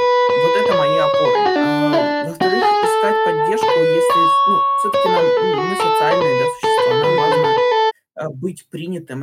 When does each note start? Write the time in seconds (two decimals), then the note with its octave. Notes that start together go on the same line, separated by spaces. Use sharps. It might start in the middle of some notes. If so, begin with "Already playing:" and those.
Already playing: B4
0.30 B4
0.66 B4
0.71 C#5
1.14 C#5
1.25 B4
1.35 G#4
1.46 F#4
1.56 D4
1.93 E4
1.98 D4
2.41 F#4
2.62 G#4
2.83 A4
3.63 A4
3.68 B4
4.10 C#5
4.94 C#5
5.06 A4
5.16 B4
5.37 A4
5.53 G#4
5.58 F#4
5.80 A4
6.11 C#5
6.21 B4
6.64 A4
6.78 B4
6.91 A4
7.04 B4
7.18 A4
7.31 B4
7.44 A4
7.58 B4
7.71 A4